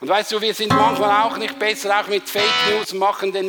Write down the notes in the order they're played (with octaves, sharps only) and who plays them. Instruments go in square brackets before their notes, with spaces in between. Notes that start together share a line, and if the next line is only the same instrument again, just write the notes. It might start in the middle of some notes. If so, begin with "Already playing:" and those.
[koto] C4 C#4
[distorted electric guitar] B3 E4